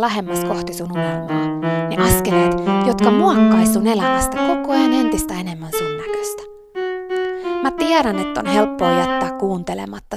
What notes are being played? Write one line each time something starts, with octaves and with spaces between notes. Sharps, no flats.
F3
E3
D#3
E3
F#3
F3
G3
G#3
A3
C4
C#4
D#4
A4
G#4
F#4
F#4
F4
E4
D4
C#4
C4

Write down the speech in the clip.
lähemmäs kohti sun unelmaa. Ne askeleet, jotka muokkais sun elämästä koko ajan entistä enemmän sun näköistä. Mä tiedän, että on helppoa jättää kuuntelematta